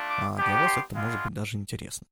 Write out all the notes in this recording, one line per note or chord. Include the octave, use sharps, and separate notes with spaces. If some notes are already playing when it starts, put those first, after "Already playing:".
Already playing: A3 D4 F4
D6
B3 D4 G4
C6
G#3 B3 D4 F4